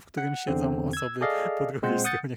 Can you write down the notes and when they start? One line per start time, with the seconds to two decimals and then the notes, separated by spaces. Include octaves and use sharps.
0.18 F#5
0.47 E2 D3 C4
0.93 E6 G#6
1.21 G#4 A4 D5 D#5 F5
1.82 A#2 G#3 C4 C5 F#5
2.04 F#5 D#6 G6 A6 C#7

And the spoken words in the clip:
w którym siedzą osoby po drugiej stronie